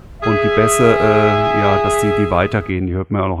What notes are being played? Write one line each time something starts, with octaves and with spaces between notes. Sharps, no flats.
G#4 E5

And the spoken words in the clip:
und die Bässe, äh, ja, dass die, die weitergehen, die hört man ja auch noch